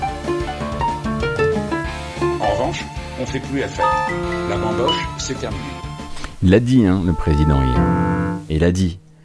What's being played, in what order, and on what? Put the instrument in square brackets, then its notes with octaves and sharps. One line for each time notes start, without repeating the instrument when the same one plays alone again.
[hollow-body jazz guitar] G5
F4
F#5
D2
A#5
A3
A#4
A4
G#3
E4
F4
D5
[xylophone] C5 A#5 D#6 [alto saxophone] A5
[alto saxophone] F3 [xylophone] B6
[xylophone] B6
B5 F#7
[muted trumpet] A4
[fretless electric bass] E2 C3 [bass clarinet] G2 [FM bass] F3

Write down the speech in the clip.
En revanche, on fait plus la fête. La bamboche, c'est terminé. Il l'a dit, hein, le président hier. Et il a dit